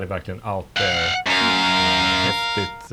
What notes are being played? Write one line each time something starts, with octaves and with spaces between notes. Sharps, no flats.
F5 F#5
F#2 A#4 F5